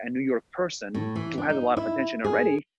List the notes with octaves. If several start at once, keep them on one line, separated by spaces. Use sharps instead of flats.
A2
E3
D4
D#4
E4
G#4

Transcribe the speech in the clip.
a New York person who has a lot of attention already,